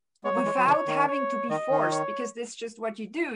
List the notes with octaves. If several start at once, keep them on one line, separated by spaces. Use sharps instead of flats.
G#3 B3 C#5
F#3 A#3
E3 G#3
F#3
C#3 E3 C#5
D#3
C#5
D#3 D#5
D#3
C#5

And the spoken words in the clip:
without having to be forced because this is just what you do.